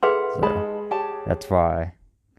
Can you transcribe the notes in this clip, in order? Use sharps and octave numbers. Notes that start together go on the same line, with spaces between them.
E4 G#4 A4 B4 E5 F#5 C6
G#3 D#4 A5 B5
G4 C#5 A5